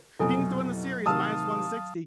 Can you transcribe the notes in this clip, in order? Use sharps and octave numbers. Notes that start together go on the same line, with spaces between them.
C2 F2 B2 F#3 E4 A4 G#5
A2 C3 D#3 F5 A5 D#6 E6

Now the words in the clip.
Kings to win the series minus 160.